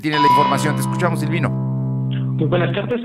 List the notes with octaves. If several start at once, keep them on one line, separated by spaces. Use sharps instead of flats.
C2 B5